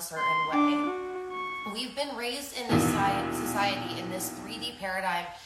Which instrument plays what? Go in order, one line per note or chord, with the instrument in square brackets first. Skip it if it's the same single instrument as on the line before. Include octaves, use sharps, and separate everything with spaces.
[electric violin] C6
D4 D6
F#4
C#6
[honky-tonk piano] A#1 D#2 B2 D#3 E3